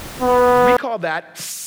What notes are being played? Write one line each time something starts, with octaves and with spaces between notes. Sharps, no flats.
B3